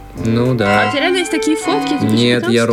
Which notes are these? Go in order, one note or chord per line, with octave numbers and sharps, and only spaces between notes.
F2
F#5 B5 C6 E6 F6
C#4 G5
A4
D#3 C#4 F#4 B4 C6 D#6
G#3 E4